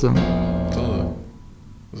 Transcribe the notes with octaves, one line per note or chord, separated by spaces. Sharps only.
E1 A#1 E2 F3